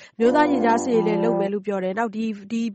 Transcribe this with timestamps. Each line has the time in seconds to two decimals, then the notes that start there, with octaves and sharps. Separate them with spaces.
0.21 G2 B3 D4 F4
0.90 F3 G3